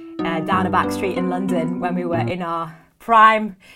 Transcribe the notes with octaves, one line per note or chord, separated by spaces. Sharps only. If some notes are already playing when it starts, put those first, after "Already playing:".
Already playing: E4
F#3 D#4
G2
B3 D4
F#3 C4
F#3 B3
F#3
A#2 A#3